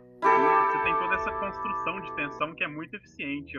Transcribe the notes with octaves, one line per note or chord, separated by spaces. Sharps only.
E4 G4 A4